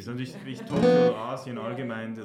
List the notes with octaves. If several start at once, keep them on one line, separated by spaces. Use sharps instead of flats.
F3 G#3 A#3 B3 D4